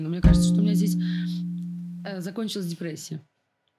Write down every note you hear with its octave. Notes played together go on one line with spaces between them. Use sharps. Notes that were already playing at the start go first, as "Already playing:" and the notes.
F3 D4